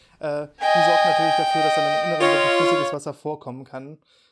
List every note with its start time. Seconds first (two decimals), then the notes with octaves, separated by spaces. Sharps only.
0.61 D#5 G5 G#5
1.52 D#5
2.21 F4 C#5